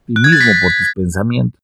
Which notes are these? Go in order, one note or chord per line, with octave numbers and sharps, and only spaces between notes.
F#6
G#6
A6
B6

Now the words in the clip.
ti mismo, por tus pensamientos.